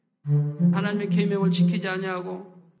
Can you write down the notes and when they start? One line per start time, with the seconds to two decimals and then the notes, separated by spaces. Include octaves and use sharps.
0.25 D3
0.58 F3
0.74 G3
0.91 A3
1.07 F3
1.23 G3
1.39 F3
1.56 F3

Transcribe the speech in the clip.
하나님의 계명을 지키지 아니하고